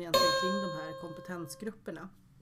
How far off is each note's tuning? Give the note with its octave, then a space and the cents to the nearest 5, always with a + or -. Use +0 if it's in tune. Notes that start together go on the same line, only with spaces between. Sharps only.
C5 +30